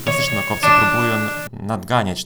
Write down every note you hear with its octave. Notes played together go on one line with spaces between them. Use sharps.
C#5
D4